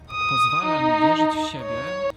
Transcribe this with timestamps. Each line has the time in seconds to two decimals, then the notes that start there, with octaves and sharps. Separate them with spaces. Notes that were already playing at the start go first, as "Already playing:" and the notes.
0.11 D#6
0.64 D#4
1.62 C#5